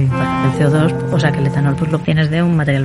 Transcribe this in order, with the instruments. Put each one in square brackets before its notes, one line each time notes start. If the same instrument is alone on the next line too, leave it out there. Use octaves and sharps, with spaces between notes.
[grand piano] F3 [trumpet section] C4
[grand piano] C3
A#3
C3
C3
F3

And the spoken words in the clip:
para que el CO2, o sea, que el etanol pues lo tienes de un material